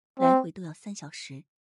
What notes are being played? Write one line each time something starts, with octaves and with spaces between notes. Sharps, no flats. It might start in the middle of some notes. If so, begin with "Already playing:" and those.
C4